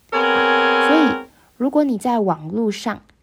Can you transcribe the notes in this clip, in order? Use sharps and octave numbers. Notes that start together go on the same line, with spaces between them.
B3 C4 G#4 A#4 C#5 G#5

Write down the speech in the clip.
好，所以如果你在网络上